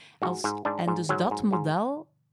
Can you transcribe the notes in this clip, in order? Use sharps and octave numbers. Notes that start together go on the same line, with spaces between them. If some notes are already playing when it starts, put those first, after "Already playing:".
G#2 F#4
G#2
G#2 D4
G#2
G#2 F#3
G#2
G#2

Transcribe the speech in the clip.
Als, en dus dat model